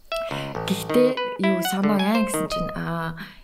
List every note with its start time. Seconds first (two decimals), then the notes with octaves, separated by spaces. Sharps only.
0.12 E5
0.31 C#2
0.55 A1
0.90 D#3
1.17 B4
1.44 E4
1.65 F#5
1.83 D3
1.99 G#5
2.15 C5
2.34 D#3
2.52 D#5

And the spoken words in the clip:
гэхдээ юу санаа яа гэсэн чинь аа